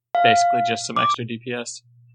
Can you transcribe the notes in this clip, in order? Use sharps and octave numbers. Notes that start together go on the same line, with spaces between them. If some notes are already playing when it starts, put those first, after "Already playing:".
F5
D6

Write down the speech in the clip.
basically just some extra DPS?